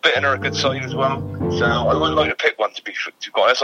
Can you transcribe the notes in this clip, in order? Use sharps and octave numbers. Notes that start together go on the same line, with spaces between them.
G2
D#3 A3
C3
D#3 A#3
G1
F2 D3 F3 A3
D#2
D#3 A#3 D#4 G4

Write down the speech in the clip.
Bitton are a good side as well. So I wouldn't like to pick one to be to be honest.